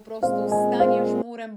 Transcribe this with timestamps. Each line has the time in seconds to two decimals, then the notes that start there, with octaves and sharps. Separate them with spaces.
0.23 A#2 G#3 C4 C5 F5
0.51 D#5 G#5
0.80 C5 F5